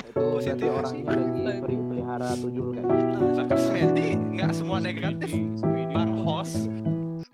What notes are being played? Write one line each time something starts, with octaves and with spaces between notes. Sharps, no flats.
B2 A4 C#5
B2
F#4 A4
B2
B2 E4 G4
B2
B2
B2
B2
B2
F#4
B2 E4 G4
B2 D4 F#4
B2 C#4 E4
E3 D4 F#4
A2
E3
A2
E3
A2
E3 E4 G4
A2
E3
A2
E3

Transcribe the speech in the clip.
Itu berarti orangnya lagi peri- pelihara tuyul kayaknya. nah Lah kan semedi nggak semua negatif. Semedi, semedi Bang itu Hos. positif loh.